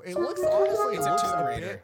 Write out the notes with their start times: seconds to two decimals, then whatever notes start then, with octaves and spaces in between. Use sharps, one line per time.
0.16 F4 D5
0.36 F#4
0.43 D#5
0.57 G4
0.70 A4 E5
0.77 G#4
0.97 G#4 F5
1.25 F5